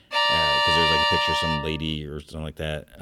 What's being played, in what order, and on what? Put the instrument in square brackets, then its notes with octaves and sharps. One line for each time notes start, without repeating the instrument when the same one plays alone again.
[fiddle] D5 A#5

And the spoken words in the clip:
because uh, there's like a picture of some lady or something like that.